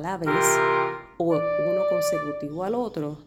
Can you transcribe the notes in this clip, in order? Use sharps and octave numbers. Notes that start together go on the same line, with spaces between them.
C3 E3 F4 G4 A#4
D5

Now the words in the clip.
la vez, o uno consecutivo al otro,